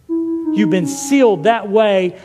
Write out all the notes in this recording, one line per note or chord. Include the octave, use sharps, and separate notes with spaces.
E4
D#4
C#4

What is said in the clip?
You've been sealed that way.